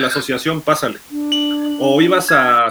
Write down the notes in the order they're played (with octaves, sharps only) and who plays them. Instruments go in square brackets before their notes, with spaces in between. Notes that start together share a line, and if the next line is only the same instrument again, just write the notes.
[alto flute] D4
[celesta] F#7
G#6